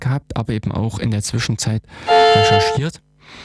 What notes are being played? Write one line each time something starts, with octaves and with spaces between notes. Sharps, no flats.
A4 F5